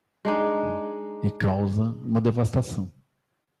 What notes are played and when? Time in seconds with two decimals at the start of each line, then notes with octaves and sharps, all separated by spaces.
0.25 G#3 D4 D#4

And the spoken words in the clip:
E causa uma devastação.